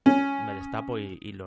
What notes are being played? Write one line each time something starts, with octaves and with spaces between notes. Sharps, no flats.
C#4